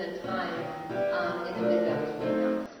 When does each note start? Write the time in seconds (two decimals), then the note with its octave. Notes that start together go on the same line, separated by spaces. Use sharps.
0.24 A#3 C#4
0.56 D#3
0.89 G3 B3 E4 G4
1.22 F#3
1.55 A3 D4 F4 A#4
1.88 D3
2.20 F#3 A3 C4 D#4